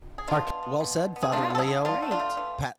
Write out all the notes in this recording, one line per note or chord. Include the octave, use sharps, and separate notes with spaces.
G#4
B2 D4 F4
B2
B3
B2
B2
B3
G#4
A3 D4 F4
D3 A4
E4 G#4
D3
D3 D4 F4
A3
D4 F4
A3
E3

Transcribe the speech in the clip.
Our- Well said, Father That was Leo. Great.